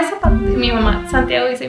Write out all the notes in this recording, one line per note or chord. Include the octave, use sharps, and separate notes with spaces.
A3 G4
G3
F#4
F3
F#3 F4
F3